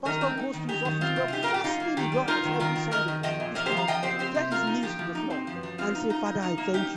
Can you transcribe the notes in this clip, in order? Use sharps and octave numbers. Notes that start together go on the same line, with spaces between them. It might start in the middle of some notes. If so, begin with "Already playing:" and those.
D#3 A#4 D#5
C4
D#4
D#3
D#3 G4
D#3
C4 F4
C3
F4
D#4 G4
F4 A#4
A#2
G4
D#4 F4
A#3
D#3 G4
G3
D#4 F4 A#4
D#3
D#3 F4 A#4
D#3
D#3 A#4 D#5
D#3
F3 D#5 G5
A#2
F3 A#4 D#5
G4 C5
F3
F5 A#5
F3 D#5 G5
C4 G4 C5
C4 G4 C5
C3
C4 F4 A#4
D#4
F3 G4
F3
D#4
C4
F3
F3
C4 F4
D#4
D#4
D#4
D#4
A#3
D#4 G4